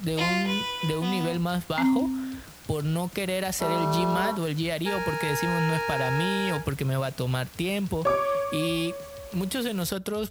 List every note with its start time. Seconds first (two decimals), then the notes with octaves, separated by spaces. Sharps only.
0.17 F4
0.47 B4
1.01 B3
1.78 C4
3.60 G3 A3
4.86 A#4 G#5
8.05 C#5 D6